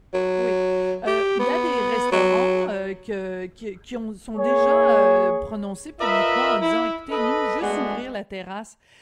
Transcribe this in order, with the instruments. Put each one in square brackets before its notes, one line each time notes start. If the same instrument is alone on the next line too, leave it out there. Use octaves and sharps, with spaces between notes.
[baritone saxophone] F#3
G4
B3
F#3
[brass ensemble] A#3 G#4 C#5
[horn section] F4 A#4 B4 D#5 E5
E4
A4 B4 D#5
G#3 A3 B3 D4 F#4 G#4